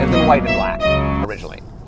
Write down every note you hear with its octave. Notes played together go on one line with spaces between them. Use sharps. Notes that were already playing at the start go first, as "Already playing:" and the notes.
Already playing: C2 B2 F#3 A#3
D#5
E5
C#2 C#3 F#3 D#5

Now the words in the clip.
It was in white and black originally.